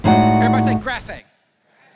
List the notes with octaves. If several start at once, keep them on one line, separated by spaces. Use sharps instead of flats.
A2 G#3 D#4 F#4 D5 F#5